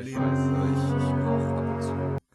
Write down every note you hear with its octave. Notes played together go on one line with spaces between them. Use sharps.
F#2 C#3 C4
B3
A#3
A#3